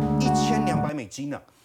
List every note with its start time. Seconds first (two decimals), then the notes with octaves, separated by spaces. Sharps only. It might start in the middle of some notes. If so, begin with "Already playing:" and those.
Already playing: D2 D3 G#3
0.26 F#4
0.74 D3